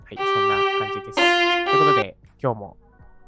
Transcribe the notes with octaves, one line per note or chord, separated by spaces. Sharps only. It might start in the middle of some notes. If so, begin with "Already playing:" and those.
G4
F4
G4